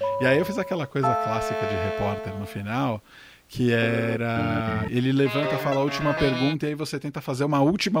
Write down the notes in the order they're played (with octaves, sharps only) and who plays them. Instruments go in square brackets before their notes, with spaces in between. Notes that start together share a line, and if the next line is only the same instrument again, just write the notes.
[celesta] C#5 B5
[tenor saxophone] A3 [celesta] F5 A5 E6
[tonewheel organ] C4 F#4 A4
F#2 D3 D4 F#5 F6
F2 G#2 A4 A#5
[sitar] G#3
C3
D3
E5
C#3
D#3
E3
E3